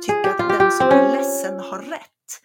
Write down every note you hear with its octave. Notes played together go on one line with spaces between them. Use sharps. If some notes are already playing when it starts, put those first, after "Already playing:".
Already playing: F4
G#4
G4
F4
G4
G4
C4
C#4